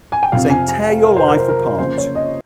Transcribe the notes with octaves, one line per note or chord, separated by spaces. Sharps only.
G#5
G5
F2 C3 F3 C4 F5
G#5
G#5
A#4
C5
A#4
C5
A#4
C#3 F3 A#3 C5
C#5
D#5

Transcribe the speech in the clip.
saying, Tear your life apart